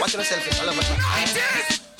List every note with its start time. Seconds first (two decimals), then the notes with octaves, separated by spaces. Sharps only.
0.20 D#4
0.41 D#4
0.46 D4
0.71 D4
1.17 A3
1.35 G3
1.55 D#4